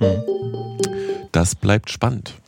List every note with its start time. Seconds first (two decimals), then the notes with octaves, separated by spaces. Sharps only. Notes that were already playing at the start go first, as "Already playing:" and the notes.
0.02 A3 A#4 D5
0.28 G4
0.42 A#2
0.54 G4
0.80 G3 G4
1.09 G4